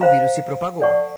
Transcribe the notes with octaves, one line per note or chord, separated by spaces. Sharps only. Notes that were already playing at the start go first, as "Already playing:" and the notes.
C5 F5 A#5
A4 D5 F#5 A5 C#6